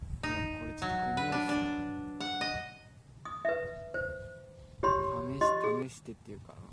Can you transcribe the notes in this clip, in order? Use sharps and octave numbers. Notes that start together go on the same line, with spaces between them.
D#4
F#3
B4
D4
D4
F#5
D#5
D#6
B4 E5
C5
G4 C#5 B5 C6
G4 D#5 C6
G#4